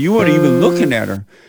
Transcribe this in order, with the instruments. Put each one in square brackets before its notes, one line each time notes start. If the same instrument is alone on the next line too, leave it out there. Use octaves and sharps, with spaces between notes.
[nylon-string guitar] F3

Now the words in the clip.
You weren't even looking at her.